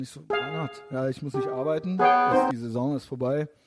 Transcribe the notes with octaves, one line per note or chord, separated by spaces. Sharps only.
G#4 F5
G4
B3 G#4 C#5 G5
C4 D#4 C5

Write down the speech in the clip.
ich so, why not? Ja, ich muss nicht arbeiten, das, die Saison ist vorbei,